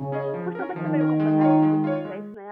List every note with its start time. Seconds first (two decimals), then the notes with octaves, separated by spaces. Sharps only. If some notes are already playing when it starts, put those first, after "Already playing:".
Already playing: C#3
0.12 C#4 G#4 D#5
0.34 F3
0.55 C#4 A#4
0.76 D#3 F3
0.98 C#4 A#4
1.20 G#3
1.41 F4 C#5
1.62 G#3
1.84 F4 C#5
2.05 G#3